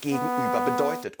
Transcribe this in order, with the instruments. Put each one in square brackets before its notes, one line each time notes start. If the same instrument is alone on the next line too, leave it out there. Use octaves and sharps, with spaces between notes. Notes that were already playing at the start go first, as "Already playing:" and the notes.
[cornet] B3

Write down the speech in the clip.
Gegenüber bedeutet.